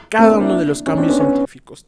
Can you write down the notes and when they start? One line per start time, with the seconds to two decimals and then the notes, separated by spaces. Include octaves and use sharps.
0.19 A#3 C4
0.30 C4 D4
0.41 D4 E4
0.87 C#4 D#4
0.98 C4 D4
1.09 B3 C#4
1.20 B3 C#4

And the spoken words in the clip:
cada uno de los cambios científicos.